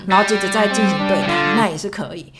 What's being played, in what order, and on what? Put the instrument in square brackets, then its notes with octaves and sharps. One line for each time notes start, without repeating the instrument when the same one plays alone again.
[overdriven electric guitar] G3
[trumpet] C4
D4
[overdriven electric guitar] F3
[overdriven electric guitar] D3 [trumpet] F4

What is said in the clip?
然后接着再进行对谈，那也是可以。